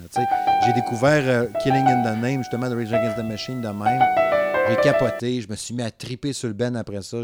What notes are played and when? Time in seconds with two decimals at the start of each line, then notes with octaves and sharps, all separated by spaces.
0.16 G5
0.31 F#5
0.47 G5
0.62 F#5
1.55 E5
1.70 G5
1.86 F#5
2.93 E5
3.86 F#5
4.01 F#5
4.17 E5
4.32 D5
4.54 C5
4.66 C5
4.78 D5
4.93 E5